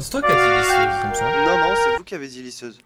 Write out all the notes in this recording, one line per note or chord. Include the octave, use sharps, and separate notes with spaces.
F#4 D5 F5
G5
A#4